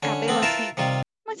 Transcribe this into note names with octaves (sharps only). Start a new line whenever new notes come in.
D3 C#4
A3 B3 C4 B5
E4 F4 A#4 B4 E5 A5
C3 D#3 G3 F4